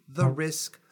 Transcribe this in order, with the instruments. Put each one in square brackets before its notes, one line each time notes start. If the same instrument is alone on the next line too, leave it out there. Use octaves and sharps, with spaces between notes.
[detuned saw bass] C3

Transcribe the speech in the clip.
the risk